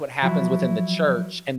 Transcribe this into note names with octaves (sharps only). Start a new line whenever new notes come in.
F3 F#3 E4 F#4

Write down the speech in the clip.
what happens within the church, and